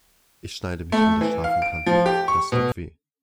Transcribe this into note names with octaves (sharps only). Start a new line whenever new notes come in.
A3
E3
F5
D7
F3
G4
C#6
B2